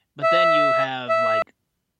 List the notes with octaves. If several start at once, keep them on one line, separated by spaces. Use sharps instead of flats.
E5
E5